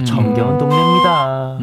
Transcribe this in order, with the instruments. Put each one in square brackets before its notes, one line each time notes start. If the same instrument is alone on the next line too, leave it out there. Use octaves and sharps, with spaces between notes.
[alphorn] B3
[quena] C6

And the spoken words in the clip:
정겨운 동네입니다.